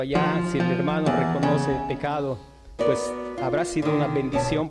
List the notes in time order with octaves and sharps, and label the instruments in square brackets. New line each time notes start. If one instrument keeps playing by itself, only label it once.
[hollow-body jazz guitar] F3
F3
E2
C#3
[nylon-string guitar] B3 F#4 A#4 D5
F4
D3 D#3
D2 B2 C#5 A5